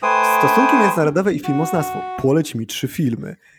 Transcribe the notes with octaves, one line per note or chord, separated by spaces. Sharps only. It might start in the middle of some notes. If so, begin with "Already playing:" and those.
A3 B4 C5 G5 G#5 D#6
F#4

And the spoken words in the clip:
Stosunki międzynarodowe i filmoznawstwo. Poleć mi trzy filmy.